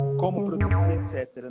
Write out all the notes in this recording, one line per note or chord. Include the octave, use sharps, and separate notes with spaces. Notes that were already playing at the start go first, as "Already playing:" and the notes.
Already playing: C#3
F#2
F#2
G2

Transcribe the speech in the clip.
como uhum. produzir, etc.